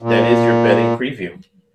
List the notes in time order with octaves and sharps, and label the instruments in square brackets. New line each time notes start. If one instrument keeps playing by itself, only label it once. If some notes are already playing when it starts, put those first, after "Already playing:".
[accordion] A#2